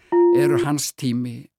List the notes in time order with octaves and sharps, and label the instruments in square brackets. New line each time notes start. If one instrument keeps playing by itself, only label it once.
[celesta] F4